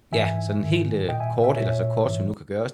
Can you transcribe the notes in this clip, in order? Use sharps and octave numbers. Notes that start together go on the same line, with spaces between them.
G#2 E3 E5 G#5
G#2 D#3
A#2 D#5 G5
E5 G#5
E5 G#5
A#2 C#5 E5
G#2 E3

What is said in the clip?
Ja, så den helt øh, kort, eller så kort som nu kan gøres.